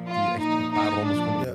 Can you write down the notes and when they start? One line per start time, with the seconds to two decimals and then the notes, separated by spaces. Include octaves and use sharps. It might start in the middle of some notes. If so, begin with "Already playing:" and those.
Already playing: A#2 F3
0.09 F4
0.41 A#2 F3 D#4
0.74 D#4
1.05 A#2 F3 D4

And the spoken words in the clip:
Die echt een paar rondes gewoon in Ja.